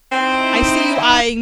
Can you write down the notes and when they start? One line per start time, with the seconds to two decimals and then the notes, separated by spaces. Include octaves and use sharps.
0.12 C4 D#4 E4 D#5